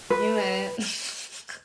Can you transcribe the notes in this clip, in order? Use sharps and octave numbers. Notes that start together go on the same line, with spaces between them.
B4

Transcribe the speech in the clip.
因为